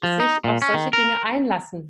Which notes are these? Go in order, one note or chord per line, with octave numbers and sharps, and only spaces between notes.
F3
D#4
A#2
C#4
D#3
A#4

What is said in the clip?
sich auf solche Dinge einlassen